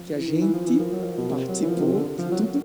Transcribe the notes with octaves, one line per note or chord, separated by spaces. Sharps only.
E3
D#3
E3
F3
E3
F3
F#3
F3
B2
C3
F#3
E3
F3
C3
D3
F3
F#3